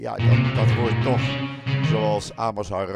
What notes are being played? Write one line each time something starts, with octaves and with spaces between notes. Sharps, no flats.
A#2
C3
C3
A#2
G#2
A#2
C3
C#3
C#3
D#3